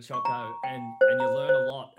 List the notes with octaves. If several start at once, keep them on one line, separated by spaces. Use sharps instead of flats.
C#6
A#5
G5
C5
A#5
C5